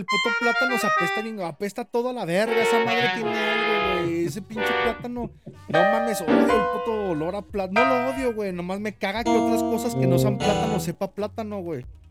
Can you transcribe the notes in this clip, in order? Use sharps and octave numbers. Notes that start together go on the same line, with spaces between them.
C6
A#4
A#4
F5
G4
D#5
G4
C#4 F#4 A4 A#4
F#3
E3 F4 G#4
A#3 B3 D4 F#4 G4 B4
D5 D#5 G5 G6 A#6
A#3 B3 C#4 D4 E4 G4
B4 F5 C6
E5 F5 A#5 D#6 G6 D7
A#3 E4
C3
E2 D3 G3 B3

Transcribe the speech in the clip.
El puto plátano se apesta bien. Apesta todo a la verga. Esa madre tiene algo, güey. Ese pinche plátano. No mames, odio el puto olor a plátano. No lo odio, güey. Nomás me caga que otras cosas que no sean plátano sepa plátano, güey.